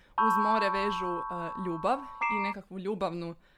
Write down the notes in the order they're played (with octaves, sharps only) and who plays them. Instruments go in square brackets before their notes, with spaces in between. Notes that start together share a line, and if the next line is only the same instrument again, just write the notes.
[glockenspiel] A5 B5 C#6 E6 G6
A#5 D6 C7 D7 E7